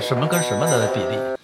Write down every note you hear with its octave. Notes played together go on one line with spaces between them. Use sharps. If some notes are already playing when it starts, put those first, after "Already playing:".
Already playing: B2
C3
B2
C3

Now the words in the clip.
什么跟什么的比例？